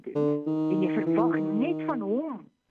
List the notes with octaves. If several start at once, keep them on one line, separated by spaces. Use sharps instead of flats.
D3
D#3
E3
D#3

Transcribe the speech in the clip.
doen en jy verwag net van hom